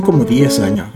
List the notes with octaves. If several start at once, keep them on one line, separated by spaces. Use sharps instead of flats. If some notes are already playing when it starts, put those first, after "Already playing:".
G3
A3
C#4